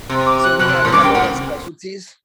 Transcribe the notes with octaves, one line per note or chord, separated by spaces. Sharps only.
C3
D6
F#6
B2 F#6
C3
B2
A2
G2 D6
F#2 G5
A2 F#5